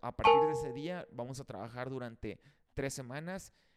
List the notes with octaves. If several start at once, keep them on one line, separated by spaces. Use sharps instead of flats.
A#4 G#5 A5 C#6